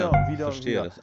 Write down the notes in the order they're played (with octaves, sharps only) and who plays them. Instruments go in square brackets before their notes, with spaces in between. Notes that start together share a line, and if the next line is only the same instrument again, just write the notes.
[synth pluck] G1 F5